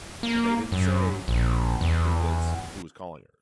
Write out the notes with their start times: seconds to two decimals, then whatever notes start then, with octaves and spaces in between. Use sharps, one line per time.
0.23 A#3
0.72 F#2
1.28 A#1
1.81 E2